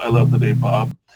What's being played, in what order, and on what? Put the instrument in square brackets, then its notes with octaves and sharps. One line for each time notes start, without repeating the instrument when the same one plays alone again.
[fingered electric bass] B2 D#3